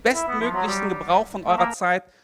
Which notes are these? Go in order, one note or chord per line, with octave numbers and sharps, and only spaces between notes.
E4
B3
F3
F#3
G3
A3
A#3